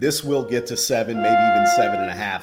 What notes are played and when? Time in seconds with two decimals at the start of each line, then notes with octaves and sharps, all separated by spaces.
0.22 A#4
1.17 F4 F5